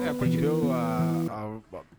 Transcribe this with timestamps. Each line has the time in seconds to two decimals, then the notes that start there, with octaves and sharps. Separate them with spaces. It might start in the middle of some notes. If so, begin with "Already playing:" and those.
Already playing: B3 B4
0.26 E3
0.62 B3
0.99 E3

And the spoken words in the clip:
É, tem que ver o, a, a,